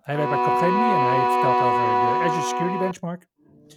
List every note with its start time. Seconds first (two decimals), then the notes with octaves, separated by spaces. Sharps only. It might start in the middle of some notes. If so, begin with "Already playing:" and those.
0.16 B3 F#4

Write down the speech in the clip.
Hij werkt bij Capgemini en hij vertelt over de Azure Security Benchmark.